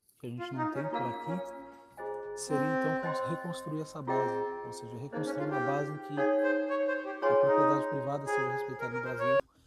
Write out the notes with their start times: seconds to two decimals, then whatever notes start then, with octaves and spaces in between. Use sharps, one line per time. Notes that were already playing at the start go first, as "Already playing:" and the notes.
0.39 F4
0.57 D#4
0.75 C#4
0.92 A#3 F4 A#4 F5
1.28 C#4
1.97 F4 G#4 C5 D#5 G#5
2.49 C4
3.03 C5 D#5 G5 C6
4.07 C4 F4 G#4 D#5 G5
5.12 A#3 D#4 G#4 C5 D#5
5.26 C#4
5.39 F4
5.51 G4
6.17 D#4 G#4 A#4 C#5 F5
6.43 C5
6.70 C#5
6.88 C5
7.05 G4
7.22 F4 G#4 C#5 G#5 C6
7.48 D#4
8.27 F4 G#4 C5 G5
8.80 A#4
8.93 A#4
9.05 C5
9.19 C#5